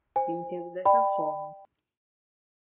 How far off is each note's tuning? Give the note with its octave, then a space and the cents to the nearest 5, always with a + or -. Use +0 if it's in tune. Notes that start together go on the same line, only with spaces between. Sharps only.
C5 +0 G#5 -25
D5 +25 G5 +0 B5 +10